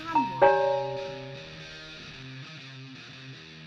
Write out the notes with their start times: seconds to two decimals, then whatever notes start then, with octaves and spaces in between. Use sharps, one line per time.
0.15 A#5
0.42 G4 C#5 D5 G#5 A#5